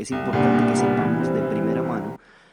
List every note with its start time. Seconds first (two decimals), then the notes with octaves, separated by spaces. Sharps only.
0.12 C2
0.33 A#2 G3 B3 D4
0.55 C2
0.76 A#2 G3 B3 D4
0.98 E3
1.19 G3 C4
1.41 E3
1.63 G3 C4
1.83 C2